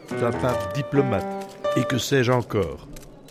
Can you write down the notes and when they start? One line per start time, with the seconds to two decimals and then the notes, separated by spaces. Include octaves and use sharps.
0.11 B2
0.34 E2
0.51 D5
0.95 G3
1.64 D5